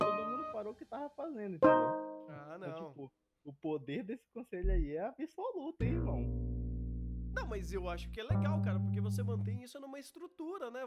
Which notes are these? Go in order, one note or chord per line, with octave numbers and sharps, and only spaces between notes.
D#5
D#4 C5
F1
A#1 B3
G#2 G3